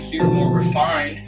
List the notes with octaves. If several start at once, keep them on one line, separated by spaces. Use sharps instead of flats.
B2 D3 E3 F3 F#4 A5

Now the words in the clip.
here more refined,